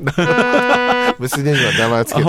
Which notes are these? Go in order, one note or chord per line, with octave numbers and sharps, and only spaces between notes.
B3 B4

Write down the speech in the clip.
なるほど。娘には名前つけて。